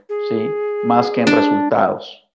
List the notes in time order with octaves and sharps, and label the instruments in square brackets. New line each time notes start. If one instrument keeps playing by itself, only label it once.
[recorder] G#4
[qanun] D4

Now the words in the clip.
¿sí? Más que en resultados.